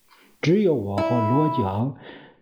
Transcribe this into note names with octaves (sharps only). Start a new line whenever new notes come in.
E4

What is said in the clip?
只有我和罗吉昂。